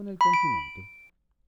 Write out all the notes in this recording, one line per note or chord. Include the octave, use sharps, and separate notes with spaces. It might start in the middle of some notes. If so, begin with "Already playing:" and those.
B5
D7